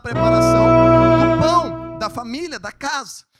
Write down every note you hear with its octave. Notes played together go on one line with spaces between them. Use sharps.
B1 E4